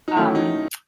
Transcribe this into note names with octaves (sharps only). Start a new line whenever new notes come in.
D#4
D#3 F#3 A3 C#4 E4
D#4